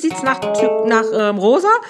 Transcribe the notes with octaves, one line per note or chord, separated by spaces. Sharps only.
F#3
F#3
G#3
A3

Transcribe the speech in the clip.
sieht's nach, nach ähm, rosa